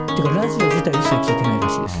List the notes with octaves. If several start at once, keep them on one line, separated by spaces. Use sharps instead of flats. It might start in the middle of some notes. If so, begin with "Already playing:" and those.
Already playing: D#3 B3
C#4
G#3
D#3
C#3 G#4
G4
C#3
C#3 D#4
E4
C#4
B2 A#4
C#4
G#3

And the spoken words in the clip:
てかラジオ自体一切聞いてないらしいです。